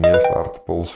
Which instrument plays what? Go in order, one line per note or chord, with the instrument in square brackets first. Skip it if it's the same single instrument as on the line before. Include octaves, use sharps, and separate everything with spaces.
[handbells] D#5
B4
G5